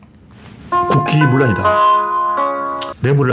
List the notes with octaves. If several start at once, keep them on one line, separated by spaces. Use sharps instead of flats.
F4
G#5
B4
G#3
C#4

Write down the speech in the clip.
국기문란이다. 뇌물을